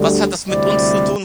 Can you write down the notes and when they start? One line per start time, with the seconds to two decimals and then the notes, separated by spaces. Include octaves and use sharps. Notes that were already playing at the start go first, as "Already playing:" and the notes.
Already playing: D2 D3 G3
0.49 D2 C3 G3 C4 E4 D5